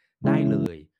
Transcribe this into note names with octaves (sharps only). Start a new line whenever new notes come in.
C#3 E3 G#3 C#4 E4